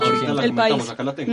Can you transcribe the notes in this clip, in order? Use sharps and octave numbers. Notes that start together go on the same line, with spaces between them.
A4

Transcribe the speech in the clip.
Ahorita la comentamos, acá la tengo.